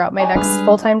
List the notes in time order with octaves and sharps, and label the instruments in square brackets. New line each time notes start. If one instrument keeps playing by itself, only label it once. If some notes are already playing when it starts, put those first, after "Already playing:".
[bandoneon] D#4 F#4 [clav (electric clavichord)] G4 D5 G#5
[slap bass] G3 G#3 D4 [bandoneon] G#4 B4 F6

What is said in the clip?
out my next full time